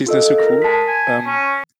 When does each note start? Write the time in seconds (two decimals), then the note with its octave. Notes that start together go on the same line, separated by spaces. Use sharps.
0.06 F4 A4 D#5
0.38 A#4 A#6
0.62 G#3 A5 B6
0.86 G#5
1.26 C#4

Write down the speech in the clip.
ist nicht so cool. Ähm,